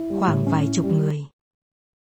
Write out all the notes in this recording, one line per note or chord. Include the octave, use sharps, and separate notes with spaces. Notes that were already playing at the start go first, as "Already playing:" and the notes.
Already playing: E4
G3
A2
C#4
E4
G3